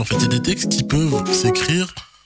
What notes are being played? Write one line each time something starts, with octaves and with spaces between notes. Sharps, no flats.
D#3 F#3 B3 B4
E3 G#3 C#4
F#3 C#4 G#4
F#4
F#4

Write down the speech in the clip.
En fait, il y a des textes qui peuvent s'écrire